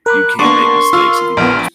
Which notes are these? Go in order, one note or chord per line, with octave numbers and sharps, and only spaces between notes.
A#4 B5 D6 F#6
A#3 B3 D4 C6 C#6
F4 E6
A#1 B3 F6